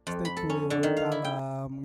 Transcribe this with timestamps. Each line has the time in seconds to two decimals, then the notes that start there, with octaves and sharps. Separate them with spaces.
0.07 F2
0.25 B5
0.37 A4
0.50 C#4
0.70 D3
0.83 D#3
0.97 F5
1.12 E4
1.24 G5